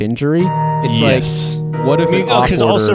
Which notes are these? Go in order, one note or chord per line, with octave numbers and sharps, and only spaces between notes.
D#1 D#3 A#5
F#3
A#3 D#4 E4 A#4 B4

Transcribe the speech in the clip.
injury. It's like what if mean, an oh, op because also